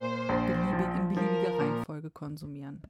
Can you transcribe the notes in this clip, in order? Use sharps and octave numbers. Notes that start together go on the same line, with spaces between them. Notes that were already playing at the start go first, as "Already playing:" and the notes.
Already playing: A#2 C5
A#1
F3
F3 A#4
A#2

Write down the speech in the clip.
beliebig, in beliebiger Reihenfolge konsumieren.